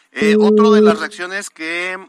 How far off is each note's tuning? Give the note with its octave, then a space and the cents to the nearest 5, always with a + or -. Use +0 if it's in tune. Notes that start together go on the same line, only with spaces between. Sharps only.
G#3 +35